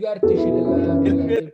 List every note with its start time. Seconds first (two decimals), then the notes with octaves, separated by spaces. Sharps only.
0.23 E2 F#4 A4
0.37 E4 G#4
0.44 B2
0.51 E4 G#4
0.65 F#2 C#4 E4
0.75 D4 F#4
0.85 E3 C#4 E4
0.96 C#4 E4
1.06 E2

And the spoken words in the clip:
vertici del del, del